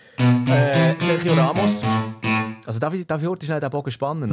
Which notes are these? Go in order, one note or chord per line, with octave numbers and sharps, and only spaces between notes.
B2
C3
E3
F3
E3
G#2
A2
A2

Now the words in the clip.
Äh, Sergio Ramos. Also darf ich, darf ich heute schnell den Bogen spannen?